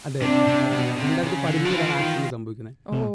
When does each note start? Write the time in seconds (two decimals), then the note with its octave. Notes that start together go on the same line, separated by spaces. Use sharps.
0.21 C3 D4
0.47 C3
0.73 B2
0.98 C3
1.23 C#3
1.48 D3
1.65 F3
1.73 E3 F4
1.99 D#3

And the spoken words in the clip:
അതെ. രണ്ടായിരത്തി പതിമൂന്നിലാണ് ആക്സിഡന്റ് സംഭവിക്കുന്നത്.